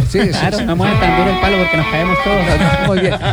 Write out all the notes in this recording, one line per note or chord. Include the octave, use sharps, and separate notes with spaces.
A3
B2
F#4
E4
E4
A3
C#5
G4
D#4
C#4